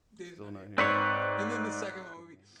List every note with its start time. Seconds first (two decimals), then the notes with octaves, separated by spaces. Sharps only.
0.78 G#2 C4 B4 C#5 D5 F#6